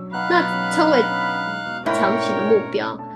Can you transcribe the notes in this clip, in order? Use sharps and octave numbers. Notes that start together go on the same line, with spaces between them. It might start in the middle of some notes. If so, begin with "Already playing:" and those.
B3 D#4 F5 B5 F#6
G#2 E4 A#4 C#5 G5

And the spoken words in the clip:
那称为长期的目标。